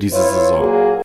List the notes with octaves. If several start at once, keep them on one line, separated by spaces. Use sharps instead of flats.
E4 F4 B4 C#5
A#2 F#3 A#3 F#4 G#4